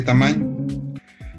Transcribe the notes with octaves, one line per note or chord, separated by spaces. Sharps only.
G3
G#3
A#3
C#3 C4
C#3 C#4